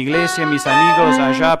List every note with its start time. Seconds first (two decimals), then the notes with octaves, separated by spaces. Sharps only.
0.10 F#4
0.65 D#5 A5
1.01 C4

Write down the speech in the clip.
iglesia, mis amigos allá